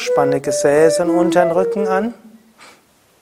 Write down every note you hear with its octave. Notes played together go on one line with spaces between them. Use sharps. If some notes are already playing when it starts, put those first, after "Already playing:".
B4
D5
D5
E4
E5
A#4
A4